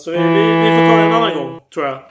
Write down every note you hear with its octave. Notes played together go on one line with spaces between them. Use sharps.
E3